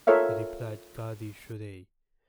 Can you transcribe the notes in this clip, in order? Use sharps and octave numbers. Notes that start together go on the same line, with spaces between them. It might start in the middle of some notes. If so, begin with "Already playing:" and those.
F4 A4 A#4 C#5 E5 F5